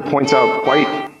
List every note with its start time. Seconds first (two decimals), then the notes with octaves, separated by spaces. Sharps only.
0.25 A4
0.65 G4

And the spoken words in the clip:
points out quite